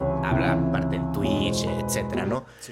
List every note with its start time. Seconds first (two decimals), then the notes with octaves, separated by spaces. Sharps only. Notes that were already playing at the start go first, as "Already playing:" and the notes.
Already playing: C#2 C3 E3 G3 B4 C#5
0.31 C#2 C3 E3
1.21 E2 B2 G#3 C#5
1.45 C5
1.67 B4
2.14 B2 G3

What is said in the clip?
Habla parte en Twitch, etcétera, ¿no?